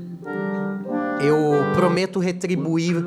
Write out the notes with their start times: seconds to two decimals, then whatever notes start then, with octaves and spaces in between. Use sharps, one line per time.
0.25 D3 G3 D4 G4 A#4
0.87 G3 A#3 D4
1.50 G2 D3 G3 D4 G4